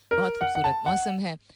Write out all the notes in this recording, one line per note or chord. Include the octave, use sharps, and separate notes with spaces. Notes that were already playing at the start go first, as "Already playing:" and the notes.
A#4
F#5
F#5
A5
F#5